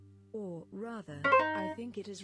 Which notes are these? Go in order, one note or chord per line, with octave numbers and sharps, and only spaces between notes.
C#4
C5
D#4